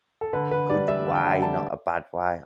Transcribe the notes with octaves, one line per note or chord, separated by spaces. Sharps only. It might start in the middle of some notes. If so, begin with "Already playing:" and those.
A4
D3 B4
D3 B4
G3 D5
G3 E5
D3
G5
D3
G3 A5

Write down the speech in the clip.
good way, not a bad way.